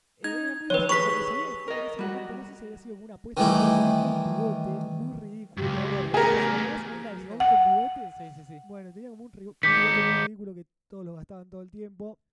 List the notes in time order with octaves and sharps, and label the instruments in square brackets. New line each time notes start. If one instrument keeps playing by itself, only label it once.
[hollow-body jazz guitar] D#4 [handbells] G#6
[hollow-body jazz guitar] D#3 F3 [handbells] B4 C#5
[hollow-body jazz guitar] G4 G#4 B4 [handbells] C#6 B6
[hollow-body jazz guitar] A#4 D#5
G3 F#4
[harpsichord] D#3 E3 G3 A3 E4
[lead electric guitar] C#2 G2 [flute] G4
[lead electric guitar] A3 B3 [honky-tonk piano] G#4 A#4
[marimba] F#5
[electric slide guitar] D#3 G#3 [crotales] D6 G6 C#7 [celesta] B6